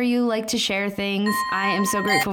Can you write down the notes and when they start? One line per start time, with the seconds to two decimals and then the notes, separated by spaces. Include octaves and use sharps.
1.26 C6 A#6
2.08 G5 A#6 C7 G7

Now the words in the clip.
you like to share things. I am so grateful